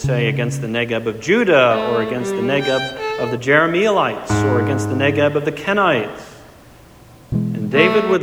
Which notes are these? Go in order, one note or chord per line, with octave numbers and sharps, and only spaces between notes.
C#3
A3
G3
G5
A4
G#2
B2 E3 G#3
A3